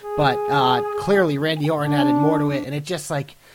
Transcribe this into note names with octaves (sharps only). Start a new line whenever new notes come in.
G#4
D4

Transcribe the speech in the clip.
But uh, clearly, Randy Orton added more to it, and it just like